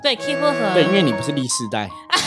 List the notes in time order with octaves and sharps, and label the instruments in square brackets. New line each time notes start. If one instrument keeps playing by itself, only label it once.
[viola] E3 C#5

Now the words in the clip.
对，key 不合。对，因为你不是历世代。